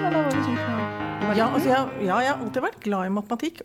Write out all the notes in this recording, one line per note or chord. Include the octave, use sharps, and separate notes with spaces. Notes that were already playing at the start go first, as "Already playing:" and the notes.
Already playing: D#3
D#3
G#2
D#4
G#3
D#2
G#3
C#3
C3
C4
C4
C3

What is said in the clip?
Eller var det liksom fra ja, altså jeg, ja, jeg, har alltid vært glad i matematikk.